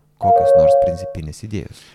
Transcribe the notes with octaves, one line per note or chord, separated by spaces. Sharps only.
F5
A#4
C#5